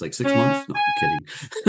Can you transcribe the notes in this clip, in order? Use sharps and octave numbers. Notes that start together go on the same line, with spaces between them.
C#4
G#5